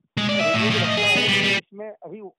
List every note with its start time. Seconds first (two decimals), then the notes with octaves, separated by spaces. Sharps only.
0.18 G#3
0.29 D5
0.41 E5
0.54 A2
0.71 F3
0.84 D#5
0.97 G#4
1.16 B3
1.29 G3
1.44 G3